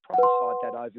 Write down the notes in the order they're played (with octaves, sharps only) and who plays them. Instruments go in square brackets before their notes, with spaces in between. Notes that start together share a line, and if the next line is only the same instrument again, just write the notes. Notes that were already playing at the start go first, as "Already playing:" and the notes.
[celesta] F#5
B4
C6